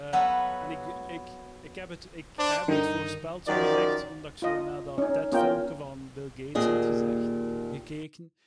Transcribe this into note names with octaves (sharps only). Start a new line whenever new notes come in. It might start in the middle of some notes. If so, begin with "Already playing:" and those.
F#3 B3 F4 F#4 A4 B4
D4 C5
G2 D3 D#3 D#4
F#2 D#3 F3 D5
F4 D#5
C#4 D#4
B3 C#4 F4 A#4 G5
D#2 A#2 G#4 D#5